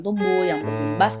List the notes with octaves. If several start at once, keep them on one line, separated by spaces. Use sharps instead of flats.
G#4
A2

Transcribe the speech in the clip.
tubuh yang berimbas